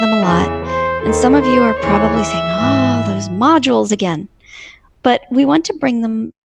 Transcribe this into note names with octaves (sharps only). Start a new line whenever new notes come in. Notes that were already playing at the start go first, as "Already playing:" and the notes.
Already playing: E5
E2 C#3 E3
C5
D#2 D#3 A4
C5
D#2 C#3 E3 C#5
E5
G#2 E3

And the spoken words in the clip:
them a lot, and some of you are probably saying, oh, those modules again. But we want to bring them